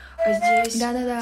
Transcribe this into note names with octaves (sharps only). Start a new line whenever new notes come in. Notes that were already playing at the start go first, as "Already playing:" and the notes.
E5
F5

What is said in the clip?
а здесь Да-да-да.